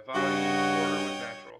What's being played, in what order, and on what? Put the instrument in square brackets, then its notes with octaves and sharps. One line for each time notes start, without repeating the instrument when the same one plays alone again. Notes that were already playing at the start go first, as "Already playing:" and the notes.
[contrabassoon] G2 [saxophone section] C#3 F#4 [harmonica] C#5 D#5 G5